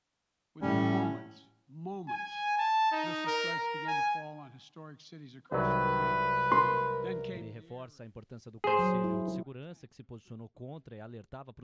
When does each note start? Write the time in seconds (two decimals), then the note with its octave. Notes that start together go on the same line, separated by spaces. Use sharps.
0.61 A2 G3 A3 C#4
2.09 G#5
2.58 A5
2.92 D#4
3.27 A#4
3.58 A#4
3.87 G#5
5.52 C2 D#3 F#3 B4
6.52 A#4 C6
8.64 G#4 C5
8.79 F#3
9.04 E4